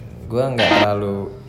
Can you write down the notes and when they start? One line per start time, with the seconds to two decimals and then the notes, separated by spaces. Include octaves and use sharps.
0.59 C4 D4
0.71 D#4 F4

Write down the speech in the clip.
gua nggak terlalu